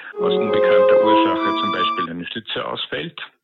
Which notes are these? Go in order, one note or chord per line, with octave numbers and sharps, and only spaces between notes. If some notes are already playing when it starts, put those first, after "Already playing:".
F#3 G#4
G#4 C5
E4 B5
D6